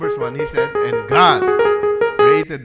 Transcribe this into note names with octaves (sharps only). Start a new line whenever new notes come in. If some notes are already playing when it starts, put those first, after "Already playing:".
G#4
A#4
A#4
A#4
G#4
A#4
G#4
F#4
F#4
G#4
A#4
G#4
G#4
A#4
G#4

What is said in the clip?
verse 1, he said, And God created